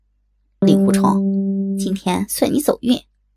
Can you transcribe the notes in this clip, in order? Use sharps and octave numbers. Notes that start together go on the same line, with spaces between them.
G3